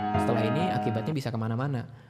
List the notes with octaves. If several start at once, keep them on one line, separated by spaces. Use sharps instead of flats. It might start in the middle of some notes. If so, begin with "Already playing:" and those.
Already playing: G#2 F#5 G#5
G#2 F5
D#5
G#2 F#5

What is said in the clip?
Setelah ini akibatnya bisa ke mana-mana,